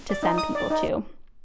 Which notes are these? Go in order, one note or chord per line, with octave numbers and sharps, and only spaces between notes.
D5
D#4
D#6
D5
D#4